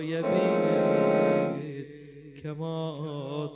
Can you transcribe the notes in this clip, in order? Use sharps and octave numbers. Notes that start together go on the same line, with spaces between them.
D#3 F3 G#3 A3 C4 C#4